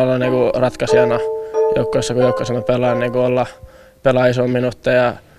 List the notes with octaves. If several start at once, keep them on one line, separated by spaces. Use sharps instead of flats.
D#4 F#4 C#5 G#5
A4 D#5 A5
A4 D#5 A5
C5 F#5 C6
C5 F#5 C6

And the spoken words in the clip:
olla niinku ratkaisijana joukkueessa, kun joukkueessa mä pelaan, niinku olla, pelaa iso minuutteja.